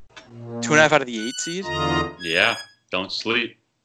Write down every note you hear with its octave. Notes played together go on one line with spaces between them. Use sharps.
A#2
F#6
E2 D3 F4 D#5 A#5
G#6